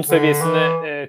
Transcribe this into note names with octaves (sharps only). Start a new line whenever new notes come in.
D3
E3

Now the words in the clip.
seviyesine e,